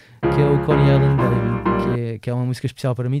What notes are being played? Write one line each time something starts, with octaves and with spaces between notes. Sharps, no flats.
C#2 C#3 F3
C#2 C#3 F3
B1 A#2 G3
B1 A#2 G3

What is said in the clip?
que é o Coney Island Baby, que é, que é uma música especial para mim